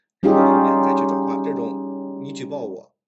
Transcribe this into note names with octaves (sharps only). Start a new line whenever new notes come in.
G3 C#4 D#4 F4 G4 G#4